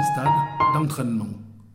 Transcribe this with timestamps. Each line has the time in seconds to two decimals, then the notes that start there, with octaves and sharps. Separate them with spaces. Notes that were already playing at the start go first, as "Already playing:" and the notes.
Already playing: G#5
0.26 A#5
0.60 C6